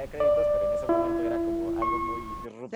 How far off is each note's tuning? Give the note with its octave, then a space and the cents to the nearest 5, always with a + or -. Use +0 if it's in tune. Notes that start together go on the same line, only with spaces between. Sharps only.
D5 +10
E4 +35
C#6 -30